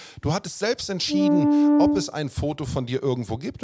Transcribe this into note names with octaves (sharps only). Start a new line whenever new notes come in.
D4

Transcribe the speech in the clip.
Du hattest selbst entschieden, ob es ein Foto von dir irgendwo gibt.